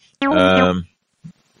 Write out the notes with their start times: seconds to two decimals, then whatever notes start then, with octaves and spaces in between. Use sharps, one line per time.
0.22 C#4
0.31 D#4
0.39 C#4
0.57 C4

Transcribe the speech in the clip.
um,